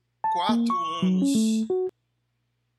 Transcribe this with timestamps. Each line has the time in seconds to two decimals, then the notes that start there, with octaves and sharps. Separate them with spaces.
0.24 A5
0.49 A#3
0.70 C#6
1.02 F#3
1.22 C#4
1.35 A3
1.70 F#4